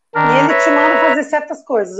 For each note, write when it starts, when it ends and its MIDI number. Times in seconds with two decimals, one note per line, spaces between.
0.15 0.46 51
0.15 0.46 62
0.15 0.46 70
0.49 1.12 71
0.49 1.12 73
0.49 1.12 76
0.49 1.12 82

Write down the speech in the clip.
e ele te manda fazer certas coisas.